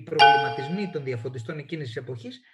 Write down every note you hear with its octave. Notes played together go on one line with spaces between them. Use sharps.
A4 F5 G#5